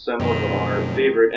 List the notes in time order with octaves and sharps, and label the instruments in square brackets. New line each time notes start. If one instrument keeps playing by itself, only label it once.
[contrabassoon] F1 [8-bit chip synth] F#2 [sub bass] B2 [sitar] D#3